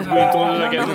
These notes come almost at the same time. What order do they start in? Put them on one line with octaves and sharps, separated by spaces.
F#5 C5 G5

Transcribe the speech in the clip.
le bruit d'une tondeuse à Non, gazon. Non,